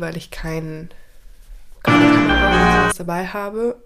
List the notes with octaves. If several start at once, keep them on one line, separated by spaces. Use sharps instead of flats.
A#2 E3 D4 E4
A#1 G5
G#3 F#4